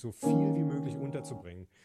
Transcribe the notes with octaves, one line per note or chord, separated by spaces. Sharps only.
D#3 A#3 C#4